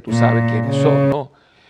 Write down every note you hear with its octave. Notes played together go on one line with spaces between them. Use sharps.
A#2
C#3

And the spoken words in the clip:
tú sabes quiénes son, ¿no?